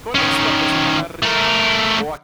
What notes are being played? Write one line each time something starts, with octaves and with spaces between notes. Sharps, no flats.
D#3 C#4
A3 A#4